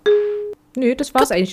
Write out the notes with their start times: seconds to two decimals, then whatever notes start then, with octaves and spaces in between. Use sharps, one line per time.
0.06 G#4